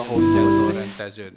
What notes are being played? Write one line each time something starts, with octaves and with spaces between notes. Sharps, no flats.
G1 E4
G3